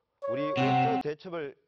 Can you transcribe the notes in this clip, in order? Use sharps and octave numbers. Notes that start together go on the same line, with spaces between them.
C#5
C3 F#5